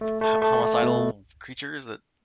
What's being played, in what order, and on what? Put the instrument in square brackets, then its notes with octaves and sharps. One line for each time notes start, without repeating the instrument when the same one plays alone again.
[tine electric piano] A3
A3
A3
A3
B2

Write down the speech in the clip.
homicidal creatures that